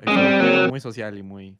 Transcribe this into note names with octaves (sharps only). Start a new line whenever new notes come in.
G#3 C#4
G3 C4
F#3 A#3